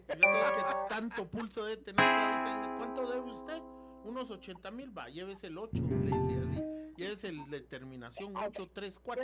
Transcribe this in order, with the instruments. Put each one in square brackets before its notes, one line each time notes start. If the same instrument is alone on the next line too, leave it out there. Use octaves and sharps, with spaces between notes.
[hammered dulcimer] G3 [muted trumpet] C#5 [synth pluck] D7
[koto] C4 E4 G#4
[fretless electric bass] F1 A#2 C#3
[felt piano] G2 C3
C3 A5
D#4